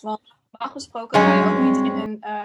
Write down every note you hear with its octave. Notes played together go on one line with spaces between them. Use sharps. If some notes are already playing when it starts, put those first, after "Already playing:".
G2 F#3 G#3 C#4
C4